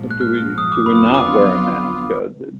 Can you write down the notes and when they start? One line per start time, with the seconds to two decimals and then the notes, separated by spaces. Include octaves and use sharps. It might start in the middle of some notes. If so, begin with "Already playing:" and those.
Already playing: A#1 G#2 F3
0.11 F#6
0.21 F6
0.58 D#6
0.72 D6
0.86 F2 D3 F#3 B3 F4 B5
0.95 D#6
1.06 B5
1.14 D6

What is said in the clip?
Do we do we not wear a mask? Uh,